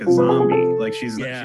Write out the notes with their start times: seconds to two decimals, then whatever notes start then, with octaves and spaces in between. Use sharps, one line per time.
0.06 C3 F3 F4
0.18 B4
0.29 G#4
0.40 G#4
0.51 A4